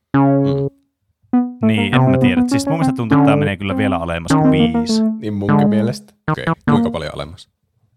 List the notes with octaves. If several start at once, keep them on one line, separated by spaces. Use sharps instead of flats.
C#3 C#4
B3
A3
A#3
C3 B3
C4
B3
B3
C#4
C#4
C4
D3 C#4
C4
D#3 C#4
C4
A#3
A#3
A3
D3 G#3
D#3
E3
D3 A#3